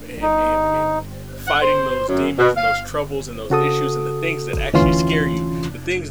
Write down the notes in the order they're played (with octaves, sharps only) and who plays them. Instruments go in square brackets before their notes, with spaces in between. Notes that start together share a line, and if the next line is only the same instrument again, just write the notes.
[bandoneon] D#4
[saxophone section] F#5
C5
F#2
B2
F5
[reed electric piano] C#3 F#4 A4 D#6
D2 E3 C#4 F4 C6